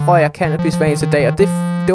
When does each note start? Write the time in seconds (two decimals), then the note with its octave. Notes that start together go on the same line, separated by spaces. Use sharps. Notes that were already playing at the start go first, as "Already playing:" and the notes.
Already playing: D3
0.45 D#3
0.59 F3
0.73 F3
0.87 D#3
1.01 D#3
1.20 D#3
1.39 F3